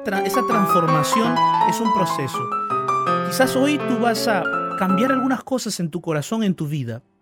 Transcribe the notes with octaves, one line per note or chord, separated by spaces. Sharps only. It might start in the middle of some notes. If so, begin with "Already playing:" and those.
Already playing: C#4
G3 G5
C#6
E3 D6
D#6
C4 C#6
C6
E3
B5
A5
A3 A#5
B5
E3
C6
G#3 D6
E6
C3 D#6
D6
F3 D#6
C3
A3
C#4
F6
F3 E6
E6
C#3 E6
E6